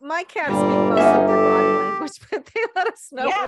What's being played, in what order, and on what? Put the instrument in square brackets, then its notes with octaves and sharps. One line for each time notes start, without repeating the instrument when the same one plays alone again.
[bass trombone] G1 [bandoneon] A#2 G3
[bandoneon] A#3 B3 C#4 [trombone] D#4 [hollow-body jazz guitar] E5
[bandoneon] G4 [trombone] A4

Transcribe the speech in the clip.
My cats speak mostly through body language, but they let us know yeah.